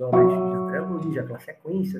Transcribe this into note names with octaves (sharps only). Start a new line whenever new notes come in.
F#3 E5 C#6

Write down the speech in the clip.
obras de André Luiz, aquela sequência,